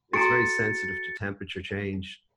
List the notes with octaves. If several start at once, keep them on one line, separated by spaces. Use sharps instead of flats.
F#4 A4 A#5 A6 C#7